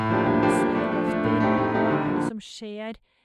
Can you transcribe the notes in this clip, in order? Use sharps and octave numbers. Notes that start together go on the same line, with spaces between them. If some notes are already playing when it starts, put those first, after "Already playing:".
Already playing: A2
F3 A#3 D4 G4
A2
F3 A#3 D4 G4
F3
A3 D4
F3
A3 D4
A2
A3 C4 D#4 G4
A2
A3 C4 D#4 G4
D3
F3 A#3